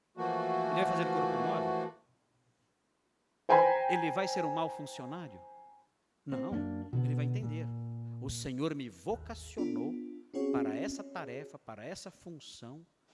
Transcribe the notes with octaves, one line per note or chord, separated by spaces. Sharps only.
E3 F3 A3 A#3 F#4
C5 G5 G#5 A#5 B5
C4
F#2 A#3 C#4 D4
B2 D3 B3
A#2
G#1 D#2
B3 D4 F4 A4
C4 C#4 F4 F#4 G#4 C#5